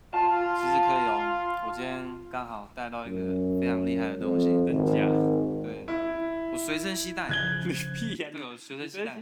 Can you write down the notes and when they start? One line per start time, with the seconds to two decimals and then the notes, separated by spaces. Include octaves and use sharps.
0.14 F4 A5
3.06 F#2
4.20 F2
4.69 G#1
5.88 E4
7.29 C#3 F3 F#6 G#6 G7